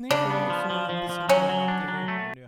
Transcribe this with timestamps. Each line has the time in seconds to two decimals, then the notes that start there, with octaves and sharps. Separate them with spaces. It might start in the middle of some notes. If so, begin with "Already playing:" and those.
0.11 C#3 D4
0.30 B3
0.50 F3
0.70 F3
0.89 F3
1.09 F3
1.29 F#3 C#4
1.49 F#3
1.68 D4
1.88 F#3
2.08 A3